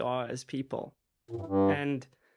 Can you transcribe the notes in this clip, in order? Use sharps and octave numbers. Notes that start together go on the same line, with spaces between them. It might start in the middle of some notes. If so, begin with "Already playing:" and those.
A#2
G2
E3
G2